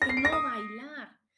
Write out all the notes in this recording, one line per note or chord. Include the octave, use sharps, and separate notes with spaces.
A#6
C7
D7
A#6
D#6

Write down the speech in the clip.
que no bailar.